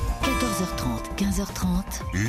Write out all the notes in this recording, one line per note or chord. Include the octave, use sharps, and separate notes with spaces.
E4 D5